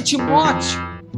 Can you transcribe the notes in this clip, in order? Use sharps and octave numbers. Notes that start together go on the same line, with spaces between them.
F2
D#3
E2
F2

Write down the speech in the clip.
Timóteo